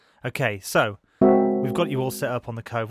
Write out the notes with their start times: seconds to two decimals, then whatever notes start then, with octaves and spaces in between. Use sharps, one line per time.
1.21 G#3 C4 F#4 A#4 E5